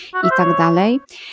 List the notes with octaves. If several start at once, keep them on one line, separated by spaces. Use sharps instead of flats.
F#4
E5
C5
C#5